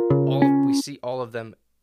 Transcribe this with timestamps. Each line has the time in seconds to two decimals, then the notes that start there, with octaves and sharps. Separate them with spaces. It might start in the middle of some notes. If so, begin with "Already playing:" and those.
Already playing: F4 A#4
0.10 C#3
0.42 C#4